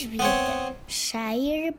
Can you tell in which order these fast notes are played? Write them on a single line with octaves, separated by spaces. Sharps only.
B3 C4 C#5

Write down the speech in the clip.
vida. Sair